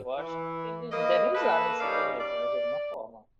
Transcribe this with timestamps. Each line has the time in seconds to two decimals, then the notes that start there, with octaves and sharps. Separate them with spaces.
0.18 E3
0.92 A#3 B4 D#5
1.35 A#3 A4 B4
1.81 G3 C#4 D#4 D5 F5
2.20 D5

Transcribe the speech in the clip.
Eu acho que eles devem usar nesse planeta, né? De alguma forma.